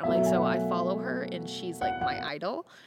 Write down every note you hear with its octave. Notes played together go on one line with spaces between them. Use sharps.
B2 F#3 A3 E5
G#5
F#5
F#5
F#5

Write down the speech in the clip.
I'm like, so I follow her, and she's like my idol,